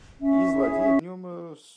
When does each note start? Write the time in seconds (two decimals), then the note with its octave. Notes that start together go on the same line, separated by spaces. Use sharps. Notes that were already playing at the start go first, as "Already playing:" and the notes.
0.22 C#4 E5
0.53 E4 G#4 C#5
0.83 C#4